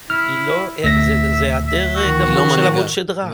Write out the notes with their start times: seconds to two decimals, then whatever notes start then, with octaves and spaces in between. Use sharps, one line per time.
0.10 E4 F6
0.84 D2 E5 A#6
1.67 E5
1.96 D#3 F#4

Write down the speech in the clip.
היא לא, אה, זה היעדר אה, גמור לא של עמוד שדרה.